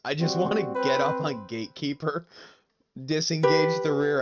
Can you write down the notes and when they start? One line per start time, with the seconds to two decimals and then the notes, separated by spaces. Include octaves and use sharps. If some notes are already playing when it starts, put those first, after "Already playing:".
0.19 G3 C4 F#4
0.75 C4 B4 C5
3.43 G4 B4